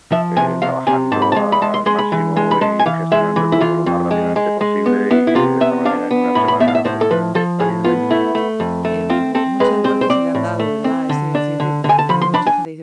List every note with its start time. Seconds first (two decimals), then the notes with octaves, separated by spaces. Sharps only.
0.12 F3 E5
0.37 C3 G#5
0.62 C3 F5
0.87 C3 G#5
1.12 G#2 A5
1.22 B5
1.32 A5
1.36 G#3
1.52 B5
1.62 G#3 A5
1.74 C6
1.86 G#3 C6
1.98 B5
2.12 E3
2.37 G#3
2.51 B5
2.61 G#3 A5
2.79 G#5
2.86 E3 F5
3.12 G#3 E5
3.36 E3
3.52 E4
3.61 E3 F4
3.86 F2
4.11 G#3
4.36 G#3
4.61 G#3
4.86 B3
5.11 B3 E4
5.27 E4
5.35 C3 F4
5.60 B3 E5
5.85 D4 F5
6.11 B3
6.35 A2 B5
6.48 B5
6.60 B3 E5
6.68 F5
6.75 E5
6.85 A2 C5
7.01 A4
7.11 F3 B4
7.35 F3 A4
7.60 A2 G#4
7.85 B3 F4
8.11 A3 E4
8.35 A3
8.60 F2
8.85 A3
9.10 C4 F4
9.35 C4 A4
9.60 G#3 B4
9.84 C4 C5
10.01 C5
10.10 C4 D5
10.35 A2
10.59 A3
10.84 C4
11.09 D3
11.35 D4
11.60 D3
11.84 D3
11.89 G#5
11.99 A5
12.09 F3 B5
12.22 C6
12.34 D4 B5
12.47 G#5